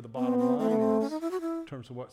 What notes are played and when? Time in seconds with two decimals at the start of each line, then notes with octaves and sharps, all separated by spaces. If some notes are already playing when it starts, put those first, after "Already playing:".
0.17 B3 C4
0.38 C4
0.59 A3 C4
0.69 B3
0.79 C4
1.00 C#4
1.10 D#4
1.21 E4
1.31 F#4
1.41 E4